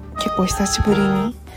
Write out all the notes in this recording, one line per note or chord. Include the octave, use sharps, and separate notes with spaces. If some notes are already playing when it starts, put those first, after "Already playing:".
D#5
G#4 A4 G5
D2 A#4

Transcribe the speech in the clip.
結構久しぶりに